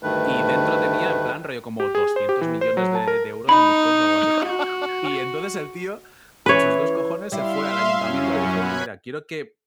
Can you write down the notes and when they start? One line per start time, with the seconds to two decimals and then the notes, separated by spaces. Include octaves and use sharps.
0.03 D2 G2 D#3 A3 B4
1.80 G4
1.95 G#4
2.16 C5
2.29 G4
2.41 E3
2.61 C5
2.77 F#3
2.95 A5
3.08 A#4
3.49 D#4 B5
4.47 F#4
6.46 E3 C#4 B4 C#5
7.32 G3 E4 E5 F5 C6
7.94 F#2 C#4
8.54 B5 F#6 G#6